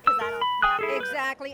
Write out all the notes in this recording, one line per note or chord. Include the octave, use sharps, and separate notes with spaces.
E6
A#4
B5
G#4 G5 G#5 D#6 F#6
E4 G#4 A4
B4 G6